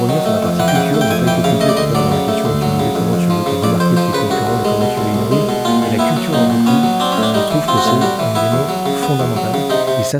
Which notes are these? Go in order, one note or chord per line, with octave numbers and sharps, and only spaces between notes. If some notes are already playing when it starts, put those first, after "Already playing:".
Already playing: F#3
D#3
A3
F2
E3 F#5
G5
C#3 F#5
A3
G5
F2 G#5
E3 G5
C#3 F5
A3 D#5
D5
D2 D#5
F#3 D5
C#3
A3
D2
F#3
C#3
F2
F2
F3
C#3
F2 D5
F2 C5
F3 C5
C#3 B4
C2 F#4
C2
G#3
B2
C2
C2
G#3
B2
A#2 F4
A#2
B3 E4
F#3
A#2 D#4
A#2
B3 C#4
F#3
C4 D4
C#4
A2
D4
G3 D#4
E3
C4 F4
F#4
A2 F4
G3 F#4
E3
B3 E4
E2
F#3
C#3
B3
E2
F#3
C#3
C3 D#4
C3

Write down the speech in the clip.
revenir sur la partie culture, j'ai pas été complet tout à l'heure dans la question où tu me disais comment tu veux te démarquer de tes concurrents et comment tu veux innover. Mais la culture d'entreprise, je trouve que c'est un élément fondamental et ça